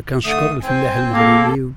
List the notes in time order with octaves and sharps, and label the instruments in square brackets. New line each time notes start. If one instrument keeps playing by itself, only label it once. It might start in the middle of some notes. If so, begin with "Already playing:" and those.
[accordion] D3 A3 D#6
[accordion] C4 [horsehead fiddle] C5 G#5
[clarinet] A#3 [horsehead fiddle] G#4 A4